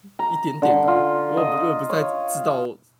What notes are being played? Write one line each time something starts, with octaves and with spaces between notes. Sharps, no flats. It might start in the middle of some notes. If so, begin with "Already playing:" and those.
A#5
D3
F4
D#5
C#5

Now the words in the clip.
一点点啊。因为我不，因为不太知道